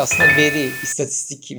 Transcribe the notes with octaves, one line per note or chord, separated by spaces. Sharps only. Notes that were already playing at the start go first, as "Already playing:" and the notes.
D#7
A6
C#7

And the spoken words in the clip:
aslında veri, istatistik